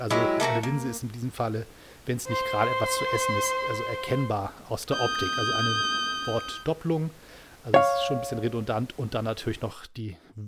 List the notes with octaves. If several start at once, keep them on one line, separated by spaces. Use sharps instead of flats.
F#3 G#3 E4 G4
A3 A#3 C4 F#4
A#3
C5 C6
D#6 G6
C#5 F5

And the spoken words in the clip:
Also eine Linse ist in diesem Falle, wenn es nicht gerade etwas zu essen ist, also erkennbar aus der Optik. Also eine Wortdopplung. Also es ist schon ein bisschen redundant und dann natürlich noch die